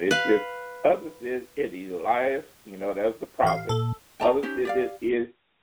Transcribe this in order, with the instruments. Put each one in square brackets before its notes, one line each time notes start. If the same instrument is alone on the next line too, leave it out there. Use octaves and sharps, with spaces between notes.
[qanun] B4 F5
[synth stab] A1 F5
[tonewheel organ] A#2 [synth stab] A4
[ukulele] G5 A5 A#5
C#4 D#4 G4 C5
G4 D5 F5